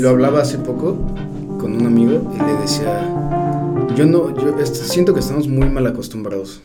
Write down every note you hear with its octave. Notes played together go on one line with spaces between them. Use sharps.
G3 D#4
C3
C3
D#3 D#4
G3
D#3
G3
D3
D3
G3
G3
D3
G3
G3
G3
D3 D4
D3
D3
D3 F4
F3
D3
F3 F4
D3
F3
C3 G4
F3
C3
F3 G#4
C3 G4
C3 A#4
A#2 A#4
G3
C5
G3
G3